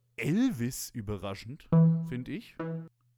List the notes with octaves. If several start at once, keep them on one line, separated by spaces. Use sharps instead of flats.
E3
E3